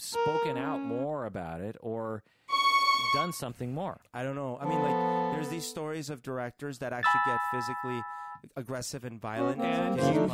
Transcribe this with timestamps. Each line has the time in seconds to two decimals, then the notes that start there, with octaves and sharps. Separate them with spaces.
0.13 A#4
0.54 C#4
2.52 C#6
4.64 F3 B3 A4
7.03 G#5 B5 E6 A6
9.37 C#4 F#4
9.57 A#3 C4
9.96 F#2 C#3 E3 A#3 C5
10.12 D3 A3 D4 D#4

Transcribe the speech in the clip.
spoken out more about it or done something more. I don't know. I mean, like, there's these stories of directors that actually get physically aggressive and violent. in And cases you